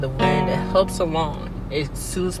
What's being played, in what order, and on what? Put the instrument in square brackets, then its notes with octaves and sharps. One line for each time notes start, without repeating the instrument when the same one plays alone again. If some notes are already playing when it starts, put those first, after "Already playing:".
[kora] F#3 A#3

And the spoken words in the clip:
the wind, it helps along. It soothes